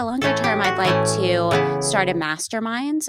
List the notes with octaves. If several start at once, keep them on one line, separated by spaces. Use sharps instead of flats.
A2 E3 A3 C#4 E4 A4
G4
F#4
A2 E3 A3 C#4 E4
C#3 E3 B3 E4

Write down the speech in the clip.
longer term, I'd like to start a mastermind.